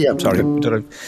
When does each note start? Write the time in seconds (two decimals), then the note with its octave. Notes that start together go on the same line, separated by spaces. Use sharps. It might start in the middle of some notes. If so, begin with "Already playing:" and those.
0.11 C#3
0.18 F3
0.24 E2
0.30 F2
0.37 D3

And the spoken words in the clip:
Yeah, yeah. Sorry.